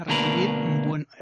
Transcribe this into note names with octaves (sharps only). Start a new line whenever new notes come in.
D2 B2 A#3 D4 A#4 B4